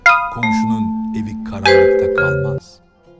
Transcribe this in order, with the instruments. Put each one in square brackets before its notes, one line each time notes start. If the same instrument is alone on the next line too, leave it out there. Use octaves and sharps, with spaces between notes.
[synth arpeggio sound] F5 D#6 [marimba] B5
[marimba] A3
[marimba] G4 B4 C5 [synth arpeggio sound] G#5
[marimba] C#3